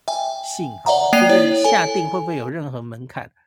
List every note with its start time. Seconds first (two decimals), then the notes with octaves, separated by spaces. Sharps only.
0.08 E5 G5 G#5
0.86 C#5 D5 E5 F#5 A#5
1.13 A#3 D5 G5 C7 D#7 F7
1.29 E4 C#5
1.64 A4 G#5